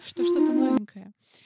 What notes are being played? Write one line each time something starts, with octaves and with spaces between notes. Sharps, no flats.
F4
D#4
C4